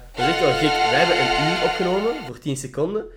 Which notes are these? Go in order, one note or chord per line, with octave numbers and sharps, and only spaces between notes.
F4 A4 D#5 F#5 F6